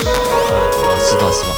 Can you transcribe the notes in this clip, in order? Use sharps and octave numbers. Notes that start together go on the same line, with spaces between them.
B4 D#5
A#4 C#5
G#4 B4
A#4 C#5
G#4 B4